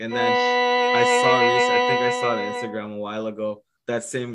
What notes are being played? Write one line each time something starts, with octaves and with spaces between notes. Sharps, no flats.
B3 B6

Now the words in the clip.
And then I saw recent I think I saw it on Instagram a while ago that same